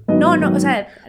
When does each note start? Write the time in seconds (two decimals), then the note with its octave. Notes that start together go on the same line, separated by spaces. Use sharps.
0.08 G#2 D#3 F#3 B3 D#5
0.40 G#2 D#3 F#3 B3